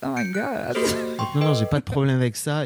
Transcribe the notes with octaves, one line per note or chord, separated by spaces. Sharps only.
G6 C#7 D7
F#6
A#3 F#4 G4 A4 C5
G5 C6 C#6
A4 B4 D#5 G5